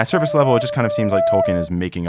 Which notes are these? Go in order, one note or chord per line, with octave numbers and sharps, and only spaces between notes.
E5
D5
E5
D5
D5
E5
D5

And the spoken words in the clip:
at surface level, it just kind of seems like Tolkien is making